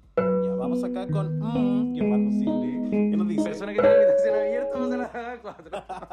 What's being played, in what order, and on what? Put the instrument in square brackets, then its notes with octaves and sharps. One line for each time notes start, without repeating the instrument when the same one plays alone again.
[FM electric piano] F#3 [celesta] B4
[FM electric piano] B3
D#3
B3
G#3
D#4
G#3
D#4
[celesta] B4
[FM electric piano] D#4 [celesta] C#5
[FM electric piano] G#4
B3